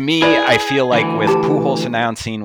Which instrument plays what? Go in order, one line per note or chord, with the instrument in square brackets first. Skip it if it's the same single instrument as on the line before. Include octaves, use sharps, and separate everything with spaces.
[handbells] E4 B4 D5 [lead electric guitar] G#4
[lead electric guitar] D2 E3
[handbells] G4 A5